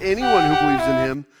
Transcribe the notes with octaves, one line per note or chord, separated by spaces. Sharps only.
G4 F#5
G4
E4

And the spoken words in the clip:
anyone who believes in him